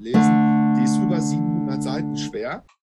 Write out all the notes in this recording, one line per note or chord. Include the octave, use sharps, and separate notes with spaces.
D3 A3